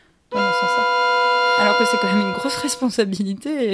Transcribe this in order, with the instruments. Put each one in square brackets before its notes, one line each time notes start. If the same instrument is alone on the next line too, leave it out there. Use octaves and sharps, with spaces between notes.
[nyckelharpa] B4 F5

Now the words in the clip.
Toi, dans ce sens-là. Alors que c'est quand même une grosse responsabilité.